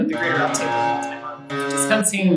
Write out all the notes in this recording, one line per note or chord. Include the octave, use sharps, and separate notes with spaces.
A#2
C3
C#3
B2
A#2
C#3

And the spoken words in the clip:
but the greater uptake of multi-month dispensing, mm-hmm.